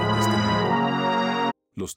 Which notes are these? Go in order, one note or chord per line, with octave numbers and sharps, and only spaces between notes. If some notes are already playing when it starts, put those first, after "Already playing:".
Already playing: A2 F3 G#3 B5
C#3 F#3 A#3 A#5